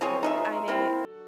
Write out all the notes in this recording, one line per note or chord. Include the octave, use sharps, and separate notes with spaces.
C4 F4 G#4 C#5
D#4 F4 E5
A#3 C4 E4